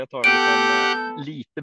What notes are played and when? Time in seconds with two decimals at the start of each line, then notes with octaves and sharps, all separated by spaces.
0.24 B3 G4 A4 F#5 G6 D7